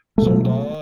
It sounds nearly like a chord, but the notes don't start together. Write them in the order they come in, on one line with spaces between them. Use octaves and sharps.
A3 B2 F#3